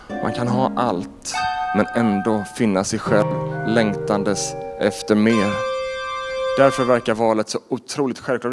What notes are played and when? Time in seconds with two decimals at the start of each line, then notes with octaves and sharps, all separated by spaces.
0.09 C4 D4 F4 F#4 C#5 D5
0.46 G#3 A#3 C#4
1.34 F#5 A5 D#6 G6
3.06 C3 D#3 G3 C5 A#5 C#6
3.52 F5 F#6
3.88 A#4
4.30 A#4 C#5 G5
5.30 C5 D6